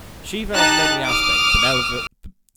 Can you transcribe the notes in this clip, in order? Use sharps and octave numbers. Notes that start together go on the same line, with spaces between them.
D#4 G4 A5 F#6 A6
D6 D#6 F6